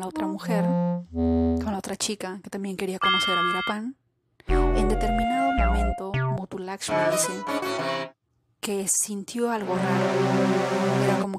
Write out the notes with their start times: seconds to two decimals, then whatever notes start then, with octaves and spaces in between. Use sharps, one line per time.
0.12 D#4
0.41 F3
1.09 E2
3.01 D6 F6 G#6 C7 G7
4.49 F1 D4 F#4
4.93 F5
5.58 A#1
6.14 C3
6.88 G#2 D3
7.10 E3 D#5
7.23 B4
7.47 G#2 C#4 D4
7.62 A2 C#4 F#4
7.78 C3 E3
9.55 C3 F#3 G3